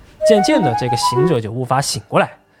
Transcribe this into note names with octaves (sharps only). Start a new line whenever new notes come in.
D#5
F#5
D#4
F#5
G#5
G#5
B5
F#4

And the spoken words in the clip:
渐渐的，这个行者就无法醒过来，